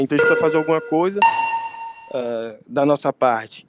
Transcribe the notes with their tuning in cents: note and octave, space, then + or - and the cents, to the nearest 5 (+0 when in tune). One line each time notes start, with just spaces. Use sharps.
A#4 +20
A#5 -35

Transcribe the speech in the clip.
Então a gente precisa fazer alguma coisa ah, da nossa parte.